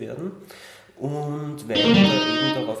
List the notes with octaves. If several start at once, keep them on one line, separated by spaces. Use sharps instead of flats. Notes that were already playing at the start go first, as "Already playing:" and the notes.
D#4
A#3
G3
D#4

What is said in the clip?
werden. Und weil er da eben darauf